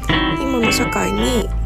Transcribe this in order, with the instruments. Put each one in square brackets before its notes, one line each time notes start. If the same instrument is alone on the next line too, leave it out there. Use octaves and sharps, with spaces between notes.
[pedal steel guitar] D#3 F#3 C4 E4
D#3 F#3 C4 A4
F#3 B3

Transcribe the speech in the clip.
今の社会に